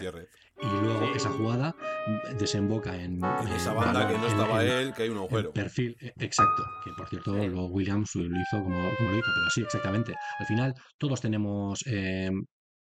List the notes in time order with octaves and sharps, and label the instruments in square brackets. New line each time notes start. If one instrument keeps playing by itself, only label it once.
[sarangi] D4 [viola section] G4 [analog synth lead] C#6
[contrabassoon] C#3
[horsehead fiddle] D#5
G#4
[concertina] B3 C#4 F#4 A4
G#4
A4 B4 D5 D#5 F5 A5
C4 F#5
E5 A5 B5 C#6 E6
E5 A5 F6
[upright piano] D#6
[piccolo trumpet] G5
C5
F6
D5
G#5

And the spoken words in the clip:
Gutiérrez. Y luego Sí. esa jugada desemboca en, En eh, esa banda balón que no estaba en- él, que hay un agujero. perfil, eh, exacto, que por cierto Sí. luego Williams lo hizo como, como lo hizo, pero sí, exactamente. Al final todos tenemos, eh,